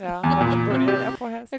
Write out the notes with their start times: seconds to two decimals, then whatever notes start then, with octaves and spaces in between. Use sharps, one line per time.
0.24 E2
0.41 A#2
0.70 C3
0.88 G4